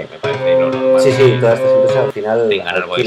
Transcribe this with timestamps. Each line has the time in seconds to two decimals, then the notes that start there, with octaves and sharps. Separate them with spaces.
0.24 C#3
0.33 C3
0.73 C3
1.11 B2
1.51 C3
1.89 C#3